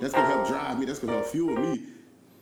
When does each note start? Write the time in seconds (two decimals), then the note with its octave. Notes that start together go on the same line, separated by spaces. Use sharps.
0.14 C3 F3 C4 G4 A#4 C5
1.08 A#4 D5
1.48 A#4
1.56 G4 C5